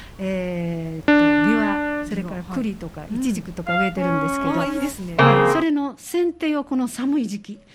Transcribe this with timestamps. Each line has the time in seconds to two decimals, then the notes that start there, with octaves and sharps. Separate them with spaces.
1.08 D4
3.67 F5
3.97 C#4
5.19 C#3 A#3 C4 G#4